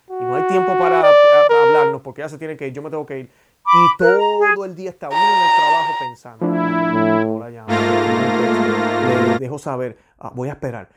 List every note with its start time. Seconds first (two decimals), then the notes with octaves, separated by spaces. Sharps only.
0.10 F#4
1.03 D5
1.50 A#4
3.66 B5 D6
4.00 A#4 F#6
4.17 A#5
4.37 G#4
5.13 A#5
6.41 F3 A3 D4 E4
6.91 A2
7.67 G#2 A3 A#3 F4 F5 A#6